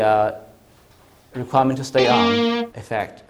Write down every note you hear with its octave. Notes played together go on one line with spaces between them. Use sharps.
G4
G#4
A#3